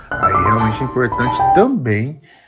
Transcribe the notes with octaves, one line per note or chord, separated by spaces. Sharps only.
F#6
E6
D6
C6
A5
B5
A5
G5